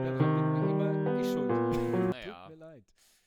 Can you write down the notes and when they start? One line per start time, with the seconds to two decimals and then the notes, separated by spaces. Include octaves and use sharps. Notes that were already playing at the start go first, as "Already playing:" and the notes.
Already playing: C3
0.20 D#3
0.62 G3
1.06 B3
1.49 A#2
1.93 F#3